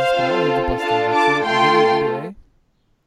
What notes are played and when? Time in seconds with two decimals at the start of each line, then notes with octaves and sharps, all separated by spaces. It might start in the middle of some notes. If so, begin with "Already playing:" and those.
Already playing: C5 F5
0.14 C4 F4 A4
0.79 D4 F4 A4 F5 A5
1.11 A5 D6
1.44 A3 F4 A4 G5 C6